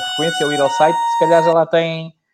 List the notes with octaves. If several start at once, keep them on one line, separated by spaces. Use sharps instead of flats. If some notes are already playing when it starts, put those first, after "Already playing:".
Already playing: F#5
A#5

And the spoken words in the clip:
frequência, ou ir ao site, se calhar já lá tem,